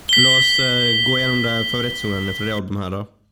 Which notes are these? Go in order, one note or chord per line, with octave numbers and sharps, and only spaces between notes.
B6 G7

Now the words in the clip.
la oss uh, gå gjennom de favorittsangene fra det albumet her, da.